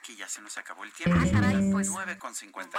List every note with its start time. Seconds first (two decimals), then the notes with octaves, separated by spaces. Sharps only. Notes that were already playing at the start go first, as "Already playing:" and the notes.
1.06 F3
1.15 E2
1.24 F#3
1.33 G#2
1.42 G3